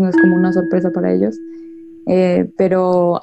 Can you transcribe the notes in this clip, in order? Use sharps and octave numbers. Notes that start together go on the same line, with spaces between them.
E4 G#6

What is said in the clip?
no es como una sorpresa para ellos. Eh, pero